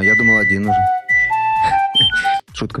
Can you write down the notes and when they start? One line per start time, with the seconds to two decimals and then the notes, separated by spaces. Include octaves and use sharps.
0.03 B6
0.68 F#5
1.09 B6
1.30 A5
1.71 G5
1.95 G7
2.11 F#6
2.24 G5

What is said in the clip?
я думал, один уже. Шутка,